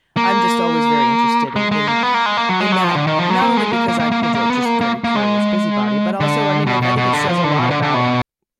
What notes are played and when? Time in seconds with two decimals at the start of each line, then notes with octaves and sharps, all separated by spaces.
0.17 A#3
1.56 G#3
1.71 G#3
1.87 A#3
2.03 B3
2.14 A#3
2.26 G#3
2.37 A#3
2.49 F#3
2.60 G#3
2.72 F#3
2.84 F3
2.95 D3
3.07 D#3
3.19 F3
3.30 F#3
3.42 A#3
3.57 G#3
3.73 A#3
3.88 A#3
4.00 A#3
4.12 A#3
4.23 A#3
4.35 A#3
4.50 B3
4.65 A#3
4.81 A#3
5.04 A#3
5.16 G#3
6.20 D3
6.67 B2
6.82 B2
6.97 B2
7.13 D3
7.29 F3
7.44 D3
7.59 B2
7.71 D3
7.82 D3
7.94 B2